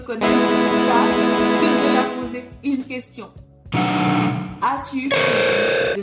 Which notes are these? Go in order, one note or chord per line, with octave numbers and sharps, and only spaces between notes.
G#3 B3 E4
B2 D3 D#3 F#3 A3 F#5
A#4 C5 C#5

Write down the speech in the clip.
connaissent savent que je vais leur poser une question. As-tu prévu de